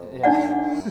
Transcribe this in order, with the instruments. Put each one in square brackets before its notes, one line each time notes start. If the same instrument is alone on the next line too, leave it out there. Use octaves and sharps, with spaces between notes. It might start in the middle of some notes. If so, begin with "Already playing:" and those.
[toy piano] D4 D#4 D5 F#5